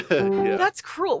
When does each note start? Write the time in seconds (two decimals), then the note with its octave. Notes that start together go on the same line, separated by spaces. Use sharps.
0.19 G3 G4
0.38 G4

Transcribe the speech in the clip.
yeah. That's cruel.